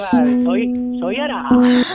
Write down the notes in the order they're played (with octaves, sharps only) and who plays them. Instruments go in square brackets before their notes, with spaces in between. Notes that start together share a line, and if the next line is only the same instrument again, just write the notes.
[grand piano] B3
B3